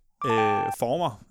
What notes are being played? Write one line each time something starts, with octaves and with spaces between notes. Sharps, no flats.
D6
A5
G5